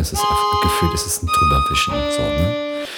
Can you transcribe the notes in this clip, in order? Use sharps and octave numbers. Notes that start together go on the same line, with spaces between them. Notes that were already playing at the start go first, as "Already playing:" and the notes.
G#4 C6
D#6
D4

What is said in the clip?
Es ist gefühlt, es ist ein Drüberwischen. So, ne?